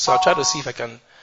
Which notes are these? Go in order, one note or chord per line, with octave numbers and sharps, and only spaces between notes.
F#5 A#5 C#6